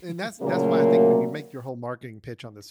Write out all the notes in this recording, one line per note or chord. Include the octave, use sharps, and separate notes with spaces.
A#2 C#3 F#3 A3 A#3